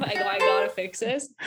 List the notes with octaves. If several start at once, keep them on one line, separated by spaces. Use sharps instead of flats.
F#4
A4 C5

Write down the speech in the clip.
I go, I gotta fix this.